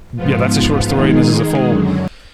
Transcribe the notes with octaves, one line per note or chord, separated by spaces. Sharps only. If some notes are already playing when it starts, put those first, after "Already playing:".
G#2 F3 B3 F4
D#3 G#3 D#4 G#4
F#2 D3 F#3